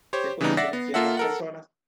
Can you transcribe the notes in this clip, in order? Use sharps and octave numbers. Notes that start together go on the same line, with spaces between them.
G4 C5 C#5
C#3 E3 G3 B3 D4 D#4
D5 E5 F#5 A6 A#6 C7
B3
A#3 F4 A4 E5 F#5
A4 A#4 F#5